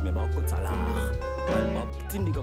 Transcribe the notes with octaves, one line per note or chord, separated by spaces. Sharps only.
G4
A4
A#2 F#3 A3 A#4
A#4
B4
C5
C5
A2 E3 G3 C#5